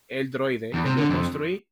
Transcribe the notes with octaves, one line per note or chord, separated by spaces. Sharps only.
E2
C3
D3
F2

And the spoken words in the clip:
el droide que yo construí,